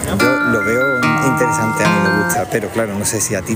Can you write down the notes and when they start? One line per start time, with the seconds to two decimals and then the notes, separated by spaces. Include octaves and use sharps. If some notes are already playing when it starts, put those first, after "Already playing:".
0.20 D4 F6
0.41 F6
0.61 C7
0.81 F6
1.02 D#3 D6
1.23 A#5
1.44 A#5
1.64 C7
1.85 F3 G6
2.06 G6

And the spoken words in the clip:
yo lo veo interesante, a mí me gusta, pero claro, no sé si a ti